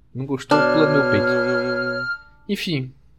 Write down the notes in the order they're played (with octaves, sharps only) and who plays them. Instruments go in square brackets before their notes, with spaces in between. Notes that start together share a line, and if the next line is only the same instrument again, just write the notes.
[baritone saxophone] B2 [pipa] D4 [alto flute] C#5 [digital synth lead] F6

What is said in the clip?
Não gostou, pula no meu peito. Enfim,